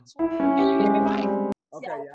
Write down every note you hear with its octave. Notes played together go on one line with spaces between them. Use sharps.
E4
C#4
G4
G#3
C4
G3